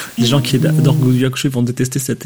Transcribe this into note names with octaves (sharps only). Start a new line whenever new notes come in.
A#3
D#4
B2
C#3
D#3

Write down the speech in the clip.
Les gens qui adorent Yu Hakusho vont détester cette.